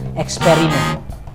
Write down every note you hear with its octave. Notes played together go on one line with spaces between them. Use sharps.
D#2 B3 G4 A#4
F3 D#4 G#4